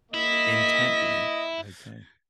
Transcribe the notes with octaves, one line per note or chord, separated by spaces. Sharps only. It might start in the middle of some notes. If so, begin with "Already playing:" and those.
A#3 E4 D#5 B6